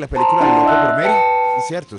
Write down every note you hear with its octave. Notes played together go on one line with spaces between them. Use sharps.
C5 A5 A#5 C6
D4 E4 D5 F#5 A5 C6
D#5 E5 E6 F#6
B4 G5 A5 C#7